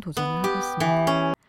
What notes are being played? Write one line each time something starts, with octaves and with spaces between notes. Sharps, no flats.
B3
G4
E3
C#4